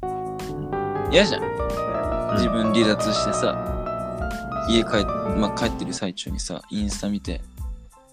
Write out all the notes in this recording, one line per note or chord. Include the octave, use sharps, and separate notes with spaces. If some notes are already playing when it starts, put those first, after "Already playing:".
G#1 F#4 F#5
G#1
D3
G2 G4 G5
G#1 G#4 G#5
G#1 A4 A5
A#1 A#4 A#5
D5 D6
A#1
D#5 D#6
F3
E5 E6
A#2 E5 E6
D#5 D#6
A#1
D5 D6
A#1
C#5 C#6
B1 D5 D6
D#5 D#6
B1
E5 E6
F#3
D#5 D#6
A#2
B1
E5 E6
B1
A3 F5 F6
C2
D#6
E5 E6
F#3
A#2 D#5 D#6
D5 D6
A3
A4 A5
C2
A4 A5
C4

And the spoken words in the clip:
嫌じゃん。ゃん。自分離脱してさ、家帰っ,、まあ、帰ってる最中にさ、インスタ見て、うん